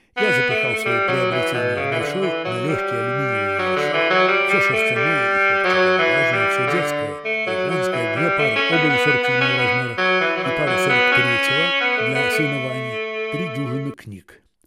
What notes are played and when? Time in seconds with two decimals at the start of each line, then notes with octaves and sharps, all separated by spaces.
0.17 B3
0.51 A3
0.73 A3
0.86 G3
1.08 F#3
1.32 E3
1.54 B2
1.77 C#3
1.92 E3
2.00 D3
2.22 E3
2.45 F#3
2.69 G3
3.59 F#3
3.76 D3
3.94 E3
4.10 F#3
4.28 G3
4.50 G3
4.73 A3
4.96 G3
5.64 F#3
5.99 E3
6.33 G3
6.67 D3
7.25 A3
7.47 F#3
7.70 F#3
7.93 E3
8.16 G3
8.39 A3
8.56 C#4
8.72 B3
8.90 B3
9.07 B3
9.24 B3
9.41 C#4
9.58 B3
9.98 F#3
10.21 E3
10.36 F#3
10.44 E3
10.67 F#3
10.89 B3
11.12 C#4
11.81 B3
11.98 A3
12.15 B3
12.32 A3